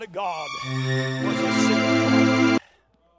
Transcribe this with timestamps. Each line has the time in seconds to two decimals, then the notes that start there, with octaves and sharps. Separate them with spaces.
0.19 C#6 D6
0.59 C3 A6 A#6
1.17 A2 C4 E4 D6 F6 C7